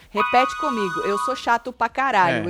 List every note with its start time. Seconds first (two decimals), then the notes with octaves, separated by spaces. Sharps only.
0.17 B5 C#6 D#6 F#6